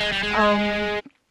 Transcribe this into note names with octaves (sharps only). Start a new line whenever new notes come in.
G#3
G3
G#3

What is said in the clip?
Ähm,